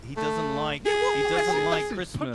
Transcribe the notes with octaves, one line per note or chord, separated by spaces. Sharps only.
A3
G#4